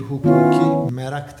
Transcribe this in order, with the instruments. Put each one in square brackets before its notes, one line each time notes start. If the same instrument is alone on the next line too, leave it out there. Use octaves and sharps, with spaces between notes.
[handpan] D#3 B3 E4 [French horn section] C#4 [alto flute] F4